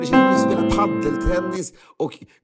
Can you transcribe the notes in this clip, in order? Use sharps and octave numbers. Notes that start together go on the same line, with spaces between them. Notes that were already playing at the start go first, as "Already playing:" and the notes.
Already playing: B3
G3 C4
A2
A2